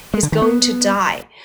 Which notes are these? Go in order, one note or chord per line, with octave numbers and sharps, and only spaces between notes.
G#3
D3
D#3
B3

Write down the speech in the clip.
He's going to die.